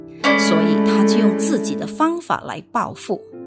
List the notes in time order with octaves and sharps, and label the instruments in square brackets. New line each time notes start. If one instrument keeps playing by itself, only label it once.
[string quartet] G#3 A3 [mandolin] C#4 E4 D5